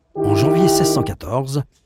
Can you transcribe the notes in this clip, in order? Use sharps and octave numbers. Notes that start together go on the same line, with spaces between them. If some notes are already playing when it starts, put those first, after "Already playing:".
D#3 E4 G4